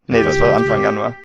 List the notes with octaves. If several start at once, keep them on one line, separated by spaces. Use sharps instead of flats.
G4